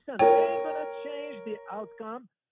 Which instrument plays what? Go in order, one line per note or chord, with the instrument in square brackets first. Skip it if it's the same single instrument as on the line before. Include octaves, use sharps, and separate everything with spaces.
[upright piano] A#4 C#5 [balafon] G5